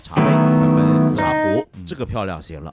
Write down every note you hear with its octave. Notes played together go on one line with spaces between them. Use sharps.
D#3 F#3 A3 B3 E4
D#4